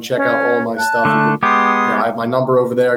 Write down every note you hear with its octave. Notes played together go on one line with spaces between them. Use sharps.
C#4
A5 F#6
D3 A3
G#3 B3 G4 C6 D#6